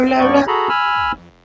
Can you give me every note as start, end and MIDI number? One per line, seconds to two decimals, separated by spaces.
0.20 0.40 43
0.20 0.40 59
0.20 0.40 74
0.20 0.40 85
0.47 0.69 66
0.47 0.69 68
0.47 0.69 69
0.47 0.69 82
0.47 0.69 83
0.69 1.12 80
0.69 1.12 83
0.69 1.12 88
0.69 1.12 89